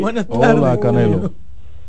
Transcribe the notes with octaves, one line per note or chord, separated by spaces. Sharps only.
A#3
G#3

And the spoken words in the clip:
Buenas Hola, Canelo.